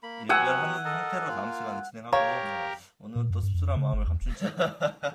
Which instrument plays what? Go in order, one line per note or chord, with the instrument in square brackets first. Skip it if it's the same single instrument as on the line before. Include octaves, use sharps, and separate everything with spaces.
[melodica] A#3 B5
[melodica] F#3 B3 G4 [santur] F#5 G#5 E6
[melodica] A4 A#4 D#5
A#3 F4
[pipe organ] G4 A#4 [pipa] C#5 [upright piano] F5 [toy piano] A#5
[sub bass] A#2
F#2
G2
F2
C#3
G1
E2
D#1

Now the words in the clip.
일별하는 상태로 다음 시간을 진행하고 네. 오늘 또 씁쓸한 마음을 감춘 채